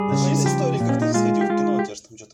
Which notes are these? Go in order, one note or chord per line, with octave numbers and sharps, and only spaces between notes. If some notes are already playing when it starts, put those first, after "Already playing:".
Already playing: G3 G#4
C#3
F3 G4
A#2
C#4
D#4
G#3 F4
G4
G#3 F4
G4